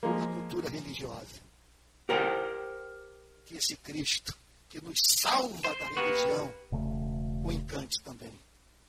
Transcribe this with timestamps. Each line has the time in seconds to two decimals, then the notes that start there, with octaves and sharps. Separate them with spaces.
0.03 F3 G#3 A#3
2.09 G4 A#4 C5 G5
5.64 C5
5.97 A#3 B3 F#4 G4 B4
6.72 E1 C#3 A3